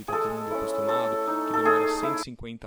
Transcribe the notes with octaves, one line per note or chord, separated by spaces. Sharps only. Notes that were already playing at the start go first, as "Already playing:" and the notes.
G#3 G#4 A4
C#4 E4
A3 A4
D#4
A4
A3 G#4
E4